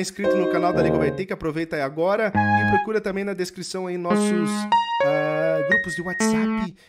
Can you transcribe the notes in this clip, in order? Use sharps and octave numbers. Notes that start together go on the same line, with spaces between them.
D#4 F#4 C5
D#2 C#3
G#2 G#5
G#3
A#5
C#5
A#6
A3